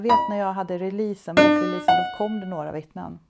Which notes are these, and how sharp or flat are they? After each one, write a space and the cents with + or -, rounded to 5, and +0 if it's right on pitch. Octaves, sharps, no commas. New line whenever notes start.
B5 -30
D4 +35
F#5 -15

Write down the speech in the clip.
vet när jag hade releasen, bokreleasen, då kom det några vittnen.